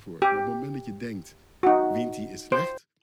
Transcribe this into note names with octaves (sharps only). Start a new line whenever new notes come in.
G4
D#4 F#4
C5